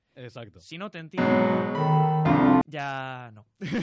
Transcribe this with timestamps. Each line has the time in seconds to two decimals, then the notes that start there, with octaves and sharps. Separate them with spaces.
1.17 G#2 B2 F#3
1.75 D#3 A4 B5
2.25 C2 F2 D4 F4